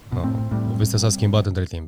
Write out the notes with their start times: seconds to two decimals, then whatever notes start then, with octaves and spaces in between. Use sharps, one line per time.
0.12 B2
0.23 A2 C4
0.51 A2 G3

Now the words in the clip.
No, povestea s-a schimbat între timp.